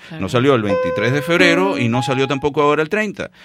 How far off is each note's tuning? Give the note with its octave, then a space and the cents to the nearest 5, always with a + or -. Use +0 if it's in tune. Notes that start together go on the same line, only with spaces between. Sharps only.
C5 -45
C#4 +35
G#5 -10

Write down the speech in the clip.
Claro. No salió el 23 de febrero y no salió tampoco ahora el 30.